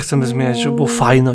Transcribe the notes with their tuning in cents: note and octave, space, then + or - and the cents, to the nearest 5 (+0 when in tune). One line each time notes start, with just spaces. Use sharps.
A#3 +15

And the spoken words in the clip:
chcemy zmieniać, żeby było fajno